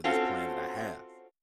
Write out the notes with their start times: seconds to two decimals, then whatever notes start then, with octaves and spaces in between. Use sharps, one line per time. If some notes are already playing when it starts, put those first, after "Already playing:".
0.04 C4 C#4 F4 F#4 A4